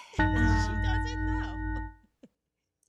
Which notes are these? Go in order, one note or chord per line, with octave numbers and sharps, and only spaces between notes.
G#1 F#2 D#4 A5 F#6 A#6